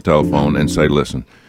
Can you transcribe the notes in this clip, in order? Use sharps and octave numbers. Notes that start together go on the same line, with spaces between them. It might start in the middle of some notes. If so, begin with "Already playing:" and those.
F2 C4 D4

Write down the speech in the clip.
telephone and say, "Listen,